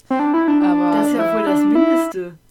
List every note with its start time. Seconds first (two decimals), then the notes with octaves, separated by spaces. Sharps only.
0.11 C4
0.19 D4
0.34 E4
0.48 D4
0.62 D4
1.19 E4
1.47 D4
1.75 E4